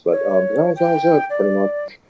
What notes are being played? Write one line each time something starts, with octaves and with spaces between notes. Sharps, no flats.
C#5
G5
D5